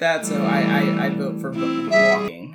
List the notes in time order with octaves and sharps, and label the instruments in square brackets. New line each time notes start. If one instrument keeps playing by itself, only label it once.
[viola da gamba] E3 G3 A3
C4 E4
[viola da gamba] G3 G#4 [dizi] E5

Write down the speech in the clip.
that. So I, I, I vote for walking.